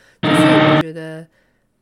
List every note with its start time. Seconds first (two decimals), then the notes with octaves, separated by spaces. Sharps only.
0.24 D3 D#4